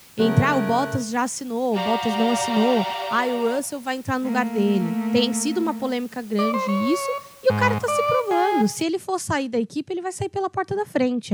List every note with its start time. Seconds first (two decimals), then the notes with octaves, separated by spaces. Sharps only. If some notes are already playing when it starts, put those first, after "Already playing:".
0.19 C#3 F#3 A3 B3 G#4 A#4 F#6
1.74 F#4 G4 D5 F5 A#5
4.22 A3 A#3
6.39 D5
6.54 C5
6.69 C#5
7.50 G#2
7.88 D5
8.31 G#4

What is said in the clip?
entre ah, o Bottas já assinou, o Bottas não assinou, ah, o Russell vai entrar no lugar dele. Tem sido uma polêmica grande isso, e o cara tá se provando. Se ele for sair da equipe, ele vai sair pela porta da frente.